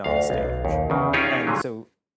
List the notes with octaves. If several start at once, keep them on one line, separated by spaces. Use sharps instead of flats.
D2 F5
B1
D#2
E2 C#3
C#4 D#4 F4 G4 G#4 C#5
A#2 D3 F#3